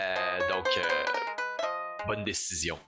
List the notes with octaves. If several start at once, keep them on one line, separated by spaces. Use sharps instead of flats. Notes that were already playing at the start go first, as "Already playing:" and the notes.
F3 D#5
C#5
B3
C5
B4
B3 C5
B4
A#4
G#3
B4
E5
F3 D#5
G#3